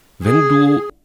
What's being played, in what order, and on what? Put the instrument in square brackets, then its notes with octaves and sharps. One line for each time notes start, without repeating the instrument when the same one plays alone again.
[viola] G#4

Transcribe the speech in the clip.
wenn du